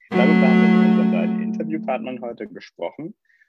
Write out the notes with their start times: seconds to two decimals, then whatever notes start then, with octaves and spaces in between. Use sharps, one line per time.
0.11 F#3 A3